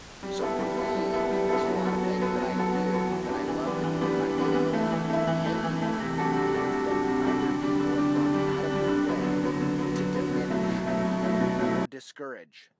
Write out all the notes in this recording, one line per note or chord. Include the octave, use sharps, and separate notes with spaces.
G3
B3 E4 A4
G3
B3 E4 A4
G3
B3 E4 A4
G3
B3 E4 A4
F#3
B3 F#4 A4
F#3
B3 F#4 A4
F#3
B3 F#4 A4
F#3
B3 F#4 A4
E3
G3 B3 D4
E3
G3 B3 D4
E3
G3 B3 D4
E3
G3 B3 D4
E3
A3 E4
E3
A3 E4
E3
A3 E4
E3
A3 E4
C3
G3 D4 F#4 A4
C3
G3 D4 F#4 A4
C3
G3 D4 F#4 A4
C3
G3 D4 F#4 A4
D3
G3 D4
D3
G3 D4
D3
G3 D4
D3
G3 D4
D3
F#3 B3
D3
F#3 B3
D3
F#3 B3
D3
F#3 B3
B2
F#3 A3 E4
B2
F#3 A3 E4
B2
F#3 A3 E4
B2
F#3 A3 E4